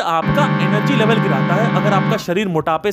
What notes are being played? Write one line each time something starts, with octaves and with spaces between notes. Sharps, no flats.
D3 D#3 G3 A3 C4 C#5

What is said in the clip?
आपका एनर्जी लेवल गिराता है। अगर आपका शरीर मोटापे